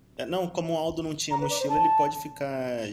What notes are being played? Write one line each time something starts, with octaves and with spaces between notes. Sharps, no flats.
A#5
B4
D5
C5
A5